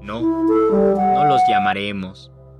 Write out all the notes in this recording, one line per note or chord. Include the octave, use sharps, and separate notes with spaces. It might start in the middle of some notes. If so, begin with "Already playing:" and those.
E4
A4
G3
F#5